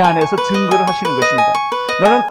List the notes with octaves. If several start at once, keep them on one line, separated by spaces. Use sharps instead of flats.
G#5
C#6
B4
D#5
G#5
C#6
B4
D#5
G#5
C#6
B4
D#5
G#5